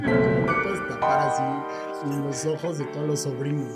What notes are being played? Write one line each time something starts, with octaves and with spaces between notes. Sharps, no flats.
F#1 B1 F2 A3 C4 B6
D6 F#6 C#7
D#5 F#5 G5 A5 B5 C6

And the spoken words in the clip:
mira como no puedes tapar así los ojos de todos los sobrinos.